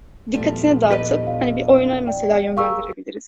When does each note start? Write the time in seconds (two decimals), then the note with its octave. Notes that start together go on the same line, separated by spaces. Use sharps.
0.34 A#1 E2 F3 G3 A3
0.91 G4 B4 D#5
1.27 F5
2.07 D5 G5
2.57 G4 G#4 A#4 F5 C#6 E6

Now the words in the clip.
dikkatini dağıtıp hani bir oyuna mesela yönlendirebiliriz.